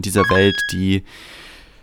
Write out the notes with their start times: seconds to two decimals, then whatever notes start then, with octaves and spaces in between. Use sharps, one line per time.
0.18 C#6
0.24 G#6
0.30 C6
0.35 G#6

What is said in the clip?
dieser Welt, die